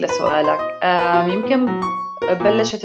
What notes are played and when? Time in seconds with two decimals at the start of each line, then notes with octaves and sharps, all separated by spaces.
0.09 B4
0.26 B5
0.44 C5
0.59 D#5
0.99 B4
1.13 F4
1.29 B4
1.43 B3
1.67 F#3
1.82 C#6
2.22 A#4
2.40 A#2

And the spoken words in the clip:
لسؤالك. آه يمكن بلشت